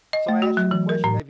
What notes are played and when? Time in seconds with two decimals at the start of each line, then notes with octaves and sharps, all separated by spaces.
0.13 D#5
0.29 A3
0.42 F#4
0.57 F#3
0.71 E3
0.89 A#4
1.04 A2